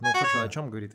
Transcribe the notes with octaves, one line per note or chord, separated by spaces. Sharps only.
G#5
F#4
C#5